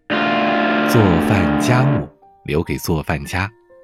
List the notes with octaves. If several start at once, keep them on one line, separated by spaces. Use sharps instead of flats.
D2 F4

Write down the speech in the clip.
做饭家务留给做饭家，